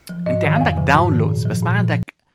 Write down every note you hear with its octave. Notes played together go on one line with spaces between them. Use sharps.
F3
G#2 D#5
D#3
F5
F2 G#5
C#3 F3
G#2
D#3
A#2
F3
A#2
F3